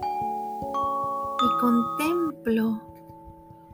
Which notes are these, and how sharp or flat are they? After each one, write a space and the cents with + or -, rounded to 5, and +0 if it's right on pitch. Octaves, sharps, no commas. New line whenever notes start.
G#5 -20
C#6 +15
D#6 +15